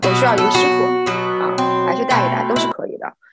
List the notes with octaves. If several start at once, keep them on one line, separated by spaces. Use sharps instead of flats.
B2 F#3 B3 F#4
A4
F#4
B2 F#3 B3
C4
B2 A3 C4
E4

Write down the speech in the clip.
我需要一个师傅啊，来去带一带都是可以的。